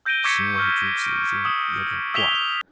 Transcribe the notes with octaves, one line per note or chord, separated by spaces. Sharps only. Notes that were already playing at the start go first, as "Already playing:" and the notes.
E6 G6 A#6 D7 D#7 G7
C#6 D6 E6 G#6 B6 C#7
C#6 E6 F6
D7
D#6 E6 E7
E6 G#6 B6 E7 F7 G7